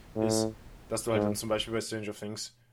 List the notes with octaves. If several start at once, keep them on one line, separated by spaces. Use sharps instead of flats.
A2
G#2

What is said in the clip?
ist, dass du halt dann zum Beispiel bei Stranger Things